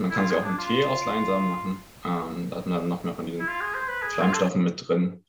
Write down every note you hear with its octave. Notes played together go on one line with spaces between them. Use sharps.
E4
F4
G#4
D4
F4
E4
F4
G#4
C5
B4
G#4
F4
A4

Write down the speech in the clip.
Man kann sich auch einen Tee aus Leinsamen machen. Ähm, da hat man dann noch mehr von diesen Schleimstoffen mit drin.